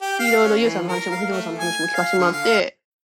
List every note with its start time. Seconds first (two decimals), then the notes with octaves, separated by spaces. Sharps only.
0.01 G4
0.19 F5
0.44 C#4
0.61 E3
0.88 A#4
1.11 F5
1.30 A3
1.58 G#5
1.94 F5
2.18 D3
2.33 F5